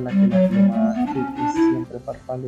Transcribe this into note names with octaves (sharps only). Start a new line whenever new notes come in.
G3
F#3
G3
A3
B3
D4
C#4
D4
E4